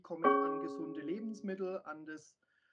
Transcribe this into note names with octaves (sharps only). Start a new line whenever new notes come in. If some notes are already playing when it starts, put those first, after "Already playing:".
C#4 G#4 C#5 C#6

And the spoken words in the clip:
komme ich an gesunde Lebensmittel, an das